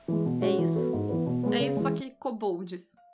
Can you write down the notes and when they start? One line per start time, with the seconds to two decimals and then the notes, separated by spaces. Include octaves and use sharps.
0.08 E3 G#3
0.26 B2
0.42 G#3 C#4 F#4
0.59 E3
0.76 B3 F#4 A4
0.93 G#2
1.09 E3 B3
1.26 B2
1.43 G#3 B3
1.60 C#3
1.77 E3 G#3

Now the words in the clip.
É isso. É isso, só que kobolds.